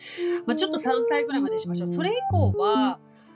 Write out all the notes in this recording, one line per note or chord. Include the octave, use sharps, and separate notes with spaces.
F4
D#4
D#4
A#4
C#4
A4
F3
G5
G2
G#4
C4